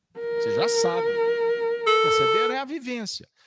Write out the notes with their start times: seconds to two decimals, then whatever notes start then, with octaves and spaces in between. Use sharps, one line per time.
0.20 A#4
1.87 A4